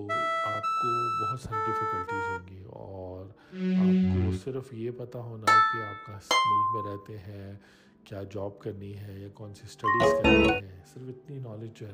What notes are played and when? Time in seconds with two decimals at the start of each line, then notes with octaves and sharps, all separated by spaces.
0.09 E5
0.63 E6
1.52 A4
2.08 A#4
3.50 F#3
4.01 F#2
5.47 A4
6.31 C6
9.84 C6 C#6 A#6
10.00 E3 A#3 G#4 C#5
10.24 C#2 A3 E4 B4 A#5 D#7 F7
10.45 C#5 F#5